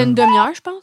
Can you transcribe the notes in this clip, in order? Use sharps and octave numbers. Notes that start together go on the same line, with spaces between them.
A5
B5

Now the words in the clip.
C'était une demi-heure, je pense.